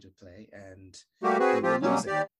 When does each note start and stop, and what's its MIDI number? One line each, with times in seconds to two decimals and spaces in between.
1.23 1.38 55
1.23 1.38 57
1.23 1.38 58
1.23 1.38 66
1.23 1.38 67
1.40 1.59 60
1.40 1.59 66
1.40 1.59 68
1.40 1.59 71
1.63 1.76 53
1.63 1.76 60
1.63 1.76 65
1.63 1.76 67
1.82 1.99 47
1.82 1.99 54
1.82 1.99 55
1.82 1.99 58
1.82 1.99 61
2.07 2.22 39
2.07 2.22 67
2.07 2.22 74